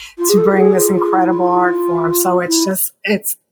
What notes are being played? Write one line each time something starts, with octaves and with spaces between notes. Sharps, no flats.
F4
G#4
A4
F4
G#4
F4
F4
E4
F4
E4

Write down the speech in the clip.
to bring this incredible art form. So it's just it's